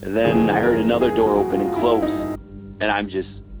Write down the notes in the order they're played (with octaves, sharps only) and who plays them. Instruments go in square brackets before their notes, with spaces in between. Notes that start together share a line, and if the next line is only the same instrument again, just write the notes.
[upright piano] F#1 F2 C#3 E3 G#4
A#4
G#4
F#4
F4
E4
D#4